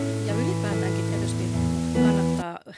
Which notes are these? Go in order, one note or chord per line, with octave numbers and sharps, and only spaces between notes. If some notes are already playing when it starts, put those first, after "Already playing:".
Already playing: A2 C#4
E3
A2
E2
E2
E3 B3